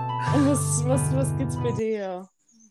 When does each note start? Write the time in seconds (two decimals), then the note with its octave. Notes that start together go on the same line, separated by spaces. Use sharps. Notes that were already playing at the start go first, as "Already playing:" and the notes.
Already playing: B2 A3 C4 A5 E6
0.09 B5
0.25 G2 D3 A3 C4 D6
0.91 E2 B2 B3
1.56 B2 B3 B5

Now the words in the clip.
und was, was, was gibt es bei dir?